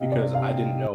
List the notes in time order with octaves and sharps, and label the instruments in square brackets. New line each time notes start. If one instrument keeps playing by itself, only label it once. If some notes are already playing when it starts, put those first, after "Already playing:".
Already playing: [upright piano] C3 D#5 F5
D5
F5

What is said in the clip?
because I didn't know